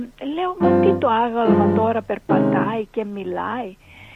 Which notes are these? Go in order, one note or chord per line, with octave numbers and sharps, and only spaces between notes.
G2 F3 C4 F4
G2 F3 G#3
C3 D#3 G#3 C#4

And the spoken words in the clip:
λέω μα τι το άγαλμα τώρα περπατάει και μιλάει.